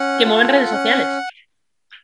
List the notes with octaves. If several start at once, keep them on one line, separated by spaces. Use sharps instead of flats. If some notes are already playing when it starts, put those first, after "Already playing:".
Already playing: C#4 F#5
F4 A4
C#4